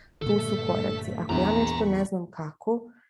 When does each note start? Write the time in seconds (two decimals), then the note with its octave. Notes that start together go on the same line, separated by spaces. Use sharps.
0.22 G2 A#2 D3 D#3 A3 A4 B6
1.30 A#1 E2 G#5 A#5 B5 C#6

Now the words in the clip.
tu su koraci. Ako ja nešto ne znam kako,